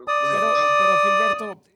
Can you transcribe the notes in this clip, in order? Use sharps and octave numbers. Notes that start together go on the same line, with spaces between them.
D5 D#6